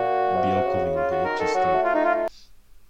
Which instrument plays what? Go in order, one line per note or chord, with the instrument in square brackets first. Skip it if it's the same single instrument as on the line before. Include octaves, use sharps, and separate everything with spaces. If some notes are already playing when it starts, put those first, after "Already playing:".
Already playing: [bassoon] A#2 [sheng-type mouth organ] F#4
[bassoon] C3
C3
C#3
[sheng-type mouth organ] F4
F#4
[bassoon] D#3 [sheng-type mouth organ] A#4
[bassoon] D#3 [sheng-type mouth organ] A4
[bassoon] F#3 [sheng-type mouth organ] F#4
[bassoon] F#3
A3
[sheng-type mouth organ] F4
D#4
F4